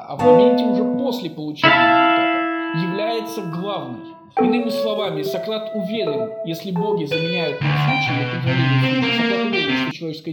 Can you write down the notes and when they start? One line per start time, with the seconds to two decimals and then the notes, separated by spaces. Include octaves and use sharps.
0.19 B3 B4 C#5 D#5 F5 A5
1.64 E4 E5 F5 A5
4.37 B3 A4 G5
4.57 C#5
4.96 G4
5.27 E5
6.07 A4
6.76 G#4 A5
7.12 B4
7.61 D2
7.88 G5
8.07 B2
8.46 C3
8.82 C4
9.02 A#3
9.19 A#3
9.53 G4
9.68 C3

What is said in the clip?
а в моменте уже после получения результата, является главной. Иными словами, Сократ уверен, если боги заменяют нам случай или контролируют случай, Сократ уверен, что человеческая